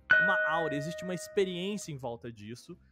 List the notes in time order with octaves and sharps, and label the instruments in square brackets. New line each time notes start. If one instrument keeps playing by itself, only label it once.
[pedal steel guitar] D#5 F#6